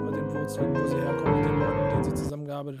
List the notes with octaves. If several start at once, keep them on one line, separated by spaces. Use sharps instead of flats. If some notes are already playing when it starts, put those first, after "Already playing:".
Already playing: G#1 G#2 D#3 G#3 B3 B4
C5
C5
E2 C#3 E3 C#5
C5
B4
A#4
A1 G2 D3 A4
A#4
C5
C#5
F1 D#2 D#3 G3 B3